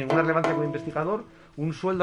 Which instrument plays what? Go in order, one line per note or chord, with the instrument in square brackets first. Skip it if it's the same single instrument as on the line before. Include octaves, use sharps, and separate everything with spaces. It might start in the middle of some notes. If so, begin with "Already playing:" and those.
[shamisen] E3
E3